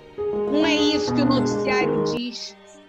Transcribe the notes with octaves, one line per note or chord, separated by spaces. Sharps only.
G#4
G#3
G#3
D4
G#4
G#4
B2
D4
G#3
G#3
G#3
D#3
G#3